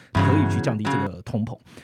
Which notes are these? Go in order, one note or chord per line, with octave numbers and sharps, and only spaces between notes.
E2 G2 C#3 F#3
C#3 F#3